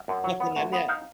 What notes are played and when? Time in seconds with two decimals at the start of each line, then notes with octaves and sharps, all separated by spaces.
0.08 F#2
0.24 F#3
0.40 B3
0.56 D2 F#4
0.72 B3
0.88 D#4 F5